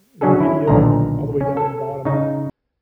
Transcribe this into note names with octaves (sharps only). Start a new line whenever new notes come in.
C#3 F#3 C#4 D4 G#4 A4
C#4 E4
B1 A#2 D3 D#3 A#5
C#4
A4
C#3 D#4